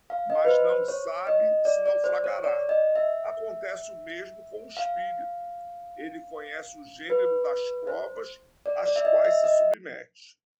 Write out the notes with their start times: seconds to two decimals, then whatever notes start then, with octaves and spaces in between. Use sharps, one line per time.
0.10 F5
0.30 D#5
0.45 B4
0.48 C5
0.69 C5
0.88 C#5
1.27 D#5
1.65 D5
1.86 D5
2.04 C5
2.24 C#5
2.44 D5
2.69 D#5
2.96 E5
4.77 F5
7.10 B4
7.87 C5
8.66 D5
8.86 D5
8.96 E5
9.05 D#5
9.25 E5
9.44 D#5